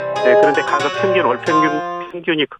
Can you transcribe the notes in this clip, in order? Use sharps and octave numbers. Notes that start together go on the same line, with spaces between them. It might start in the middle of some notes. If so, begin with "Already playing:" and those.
Already playing: C3 E3 G3
G#3 G#4
G4
F#4
F4
F#3 F#4
A#2 G3
F3 F4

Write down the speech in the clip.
예, 그런데 가격 평균, 월 평균, 평균이 그